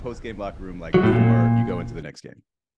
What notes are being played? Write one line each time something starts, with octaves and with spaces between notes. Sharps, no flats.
F#3
A2
A#2